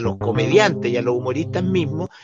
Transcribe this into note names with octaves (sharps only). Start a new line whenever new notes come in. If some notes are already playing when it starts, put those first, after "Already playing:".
G2
G#2
C3
G#2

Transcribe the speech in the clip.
los comediantes y a los humoristas mismos